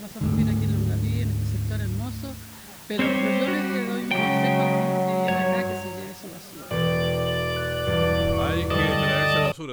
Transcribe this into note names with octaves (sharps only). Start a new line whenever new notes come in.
D2 G#2 D3
G3 C4 C5 C#5
F#4
C#3 F#3 G#3 G5
G2 F#3 C#5
E1 D5
F#6
E2 G2
C#6
D2 G3 D5 D#5 A5